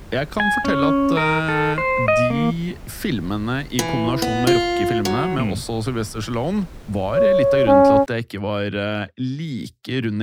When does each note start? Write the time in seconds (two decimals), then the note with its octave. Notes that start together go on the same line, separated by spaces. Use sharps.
0.40 G#5
0.64 C#4
1.17 A#4
1.49 A4
1.78 C5
2.08 D#5
2.30 A#3
3.79 E3
4.22 B3
4.47 F4
5.05 F#3
7.14 C#5
7.67 C#4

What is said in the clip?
Jeg kan fortelle at uh, de filmene i kombinasjon med Rocky-filmene, men Mm. også Sylvester Stallone, var litt av grunnen til at jeg ikke var eh, like rund